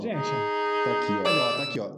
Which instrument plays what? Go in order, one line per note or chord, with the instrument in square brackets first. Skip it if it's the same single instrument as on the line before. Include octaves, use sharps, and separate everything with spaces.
[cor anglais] D#4 [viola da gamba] G#4
[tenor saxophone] D5 [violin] E6